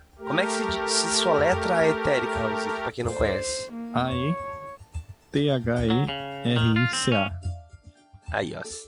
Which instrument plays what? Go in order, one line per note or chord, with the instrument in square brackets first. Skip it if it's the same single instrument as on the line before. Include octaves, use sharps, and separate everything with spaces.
[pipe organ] A3 G4 A#4
[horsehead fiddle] C5
A#3
C#5
[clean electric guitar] F#3
C#3
D#3
F4
C4
C#4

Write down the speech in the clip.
Como é que se, se soletra a etérica, Raulzito, pra quem não conhece? A-E-T-H-E-R-I-C-A. Aí, ó.